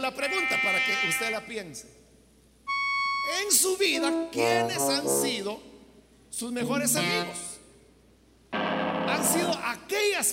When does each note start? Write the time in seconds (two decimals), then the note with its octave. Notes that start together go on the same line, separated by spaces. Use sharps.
0.22 C4
2.68 C#6
3.93 E4
4.35 A#2
4.72 C#3
5.03 C#2
6.61 D3 A#3 B3
6.97 F3
8.54 F2 G#2